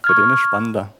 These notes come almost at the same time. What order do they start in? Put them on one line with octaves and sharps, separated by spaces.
F6 G#6 C#6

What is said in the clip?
Für den ist spannender.